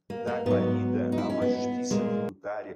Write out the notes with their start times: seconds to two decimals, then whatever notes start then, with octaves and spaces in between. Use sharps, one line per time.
0.10 A#3
0.27 A#3
0.46 G#2 F#3 B3
1.12 D#4
1.18 E4
1.30 C#4
1.42 B3
1.90 A#2 G#3 A#3